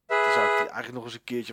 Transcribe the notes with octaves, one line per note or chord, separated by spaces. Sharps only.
G#4 B4 E5